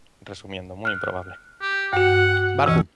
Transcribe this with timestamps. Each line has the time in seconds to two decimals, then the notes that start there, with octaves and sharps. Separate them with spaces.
0.85 F6 F#6
1.61 G4
1.93 G2 F#4 F#5
2.66 D#2 E3 C#4